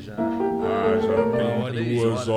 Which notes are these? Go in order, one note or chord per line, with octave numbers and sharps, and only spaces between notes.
A#3 E4
G4
A#3
A4
A3 A4
A4
C#5
A3 A#4
D5